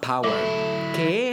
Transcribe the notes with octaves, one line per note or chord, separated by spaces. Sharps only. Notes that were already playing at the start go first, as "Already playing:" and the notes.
F#3 A3 E4 C#5 E5 D6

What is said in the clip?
power, que